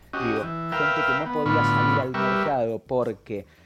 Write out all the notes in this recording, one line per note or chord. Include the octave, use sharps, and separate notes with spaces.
C#4 F#4 G4 D#5
E3
A#4 B4 E5 F5 G5
B3
A2 D3 B3 F4 B5 C#6
G3 G4 A#4 B4 E5 C#6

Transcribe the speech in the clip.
Digo, gente que no podía salir al mercado porque